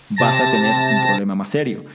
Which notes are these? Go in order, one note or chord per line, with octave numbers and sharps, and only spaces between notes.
C3 A5 A#6